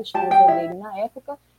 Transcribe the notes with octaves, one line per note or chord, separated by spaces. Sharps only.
G4 A5
G4 G5
E4 E5